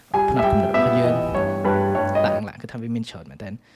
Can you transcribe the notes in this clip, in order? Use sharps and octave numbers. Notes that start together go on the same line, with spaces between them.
G3 G#5
E5
G3 G5
B3 E5
E3 D#5
G2 C#5
G2 B4
G2 C#5
D#5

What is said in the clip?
ផ្នត់គំនិតរបស់យើងឡាក់ឡាក់គឺថាវាមានច្រើនមែនតើ